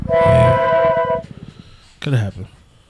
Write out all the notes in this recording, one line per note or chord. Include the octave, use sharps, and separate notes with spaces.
B4 C5 E5 B5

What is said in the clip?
Yeah. Could have happened.